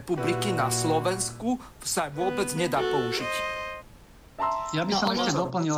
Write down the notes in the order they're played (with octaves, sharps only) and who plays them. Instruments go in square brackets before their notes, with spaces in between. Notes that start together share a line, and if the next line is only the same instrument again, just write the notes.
[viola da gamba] A#2 [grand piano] G3 E4 B4 [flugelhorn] F#4
[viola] B3 B4
F#4 A4
C5 D#5
[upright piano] E5 A5 A#5 C6 E6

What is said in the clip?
republiky na Slovensku, sa vôbec nedá použiť. Ja by no, som ešte doplnil,